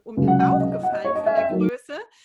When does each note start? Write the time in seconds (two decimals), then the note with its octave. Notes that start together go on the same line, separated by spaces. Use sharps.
0.17 C#2 C3 F#3 C#4
0.28 F#5
0.39 F#5
0.49 F#5
0.60 D#5
0.72 D#5
0.83 F#5
0.93 D#5
1.04 C#5
1.15 D#5
1.26 E5
1.37 E5
1.49 D#3 F#3 A3